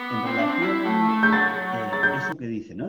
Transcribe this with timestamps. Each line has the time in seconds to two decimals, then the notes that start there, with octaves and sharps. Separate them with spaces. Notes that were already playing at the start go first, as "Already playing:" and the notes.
Already playing: B3 D6
0.26 C4
0.37 D4
0.48 C4
0.62 E4
0.85 A3
1.09 A3
1.23 G6
1.33 F#3 A6
1.93 A6
2.03 G6